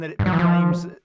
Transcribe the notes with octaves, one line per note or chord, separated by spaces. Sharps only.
G2
F#3
E3
F3